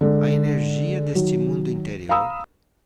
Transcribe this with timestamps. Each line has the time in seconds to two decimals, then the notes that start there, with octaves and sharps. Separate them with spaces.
0.01 D3 G#3
1.15 D#3 F#3
2.09 F5 A#5 B5 D#6 E6